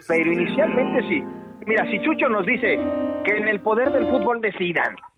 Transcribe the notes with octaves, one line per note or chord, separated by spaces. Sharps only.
G#3 C4
G3 A#3
F3 G#3
G#3 C4
A#3 D4
C4
D4
C4 D#4
D4 F4
F4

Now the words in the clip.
Pero inicialmente sí. Mira, si Chucho nos dice que en el poder del fútbol decidan